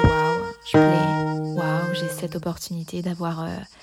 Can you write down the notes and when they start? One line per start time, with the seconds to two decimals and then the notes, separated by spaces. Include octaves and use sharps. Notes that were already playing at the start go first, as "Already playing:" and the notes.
Already playing: A#4
0.74 D#3 A#4
1.55 C5